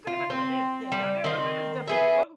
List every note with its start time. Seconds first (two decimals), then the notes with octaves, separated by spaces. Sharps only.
0.07 F4
0.30 C4
0.92 G3
1.24 D#3 C4
1.87 B3 G#4 E5